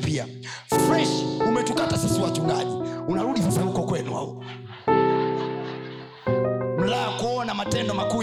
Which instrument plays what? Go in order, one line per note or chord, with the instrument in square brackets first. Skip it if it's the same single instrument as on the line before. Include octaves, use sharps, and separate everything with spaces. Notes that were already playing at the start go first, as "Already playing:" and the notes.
Already playing: [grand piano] B2 G3
C3 D#3 F#3 A4
A4
E4
B2 F#3 E4
F#4
E4
E4
B2 G3 F#4
C3 E3 G3 A4
B2 G3 C5
D#5
C5
B4
A2 G3 C5
D#5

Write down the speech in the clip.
pia. Fresh umetukata sisi wachungaji. Unarudi sasa huko kwenu au mlaa kuona matendo makuu